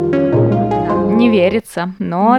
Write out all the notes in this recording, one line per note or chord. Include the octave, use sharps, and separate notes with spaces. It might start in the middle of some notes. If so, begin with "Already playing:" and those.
Already playing: F2 D#3 G3 F4
C#4
C2 A#2 G#3 D#4
F4
G#4
G2 F3 G#3 C5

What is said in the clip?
Да, не верится, но Да.